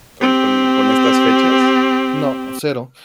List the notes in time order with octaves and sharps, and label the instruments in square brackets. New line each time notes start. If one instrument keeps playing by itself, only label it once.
[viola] C4 G4